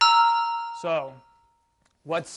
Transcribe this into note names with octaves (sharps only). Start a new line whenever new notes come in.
A#5 E6 F6